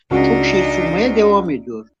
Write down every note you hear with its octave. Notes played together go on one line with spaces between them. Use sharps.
C#2 D4 D#4 F#4